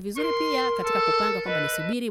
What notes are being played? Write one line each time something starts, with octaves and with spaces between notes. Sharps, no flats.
A#4 C6
A4
B4 D#5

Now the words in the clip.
vizuri pia katika kupanga kwamba nisubiri